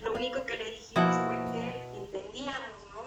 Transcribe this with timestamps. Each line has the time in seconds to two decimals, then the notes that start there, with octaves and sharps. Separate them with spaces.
0.15 B4 F5
0.96 B2 F3 A#3 E4 F#4 F#5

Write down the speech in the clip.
Lo único que le dijimos fue que entendíamos, ¿no?